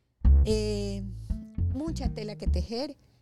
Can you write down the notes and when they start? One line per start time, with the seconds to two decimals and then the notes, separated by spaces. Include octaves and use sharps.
0.25 C#2
0.50 A1
1.30 A3
1.58 F2
1.70 C#4
1.88 B1
2.05 D#3
2.46 D2